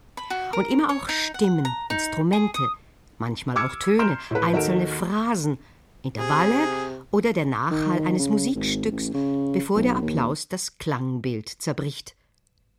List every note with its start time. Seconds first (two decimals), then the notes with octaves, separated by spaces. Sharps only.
0.17 B5
0.30 F#4
0.53 A#4
0.89 C#5
1.09 D#4
1.34 F#5
1.65 A#5
1.90 D#4
2.33 G#4
2.54 D#6
3.56 D6 E6 F6 G#6 C#7
3.99 A#5 C6 F6 G6 D7 E7
4.31 A2 B4
4.53 D#2 D#4 F#4 A4 A#4 D7
6.18 C3 G#4
7.71 D#3
8.19 C#3
8.55 G#1
8.92 A1
9.14 C#3
9.76 B1
10.02 D#2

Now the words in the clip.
Und immer auch Stimmen, Instrumente, manchmal auch Töne, einzelne Phrasen, Intervalle oder der Nachhall eines Musikstücks, bevor der Applaus das Klangbild zerbricht.